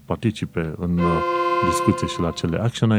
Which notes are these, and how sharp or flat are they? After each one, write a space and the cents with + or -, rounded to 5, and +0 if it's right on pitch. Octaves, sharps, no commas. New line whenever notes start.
F4 +0 C5 -25